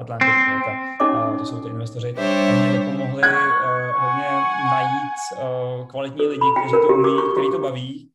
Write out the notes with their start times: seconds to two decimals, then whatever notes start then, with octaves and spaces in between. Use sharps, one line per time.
0.21 C4
1.00 C#4 D#4 A4 C#5 D#5 D6
2.17 G3 D4 G4 C5 C#5 E5
3.23 C#6 F#6 G#6
3.97 F#5 G#5
6.19 A4
6.41 B5
6.56 G5
6.73 A#4
6.89 G4
7.04 D6
7.18 C#6
7.37 G4